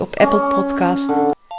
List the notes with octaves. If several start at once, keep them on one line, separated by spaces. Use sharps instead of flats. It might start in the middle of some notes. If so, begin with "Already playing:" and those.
C#4
D3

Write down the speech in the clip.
op Apple Podcast.